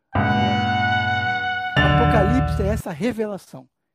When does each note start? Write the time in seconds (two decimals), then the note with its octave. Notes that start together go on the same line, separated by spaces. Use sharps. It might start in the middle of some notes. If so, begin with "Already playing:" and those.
0.15 C#2 G2 A#2 F#5
1.76 A#1 D#2 D3 F#3 A6 F7